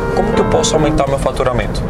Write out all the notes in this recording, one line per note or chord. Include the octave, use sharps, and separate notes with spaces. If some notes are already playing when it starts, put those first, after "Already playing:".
Already playing: G4 A#4
A#3
G2 A4 C5
A#3
D#3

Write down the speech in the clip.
Como que eu posso aumentar meu faturamento?